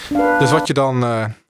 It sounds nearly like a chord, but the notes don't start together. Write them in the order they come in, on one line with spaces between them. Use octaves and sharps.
D4 F5 B4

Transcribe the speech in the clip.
Dus wat je dan eh,